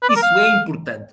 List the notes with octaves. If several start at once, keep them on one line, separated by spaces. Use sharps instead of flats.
B4
D5
A#4
F5